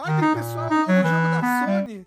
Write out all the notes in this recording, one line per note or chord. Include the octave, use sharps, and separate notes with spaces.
D#3
D#4
A#2
D#4
F#3
E3
B3
G3